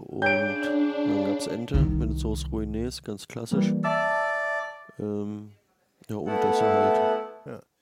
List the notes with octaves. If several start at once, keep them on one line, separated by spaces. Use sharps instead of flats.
C#3 D4 C#5 G5 G6 D7
C2 D#3
E3 G3 A#3
D5 E5 A5 E6
A3 B3 E4 A4 F#5